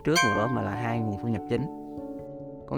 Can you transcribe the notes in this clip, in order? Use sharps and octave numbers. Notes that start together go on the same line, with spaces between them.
F5 C6 G6 C#7 D7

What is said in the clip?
trước nữa mà là hai nguồn thu nhập chính. Có